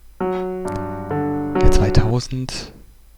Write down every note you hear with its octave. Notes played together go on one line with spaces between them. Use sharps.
F#3
G2
D3
F#3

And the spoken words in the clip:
ja 2000.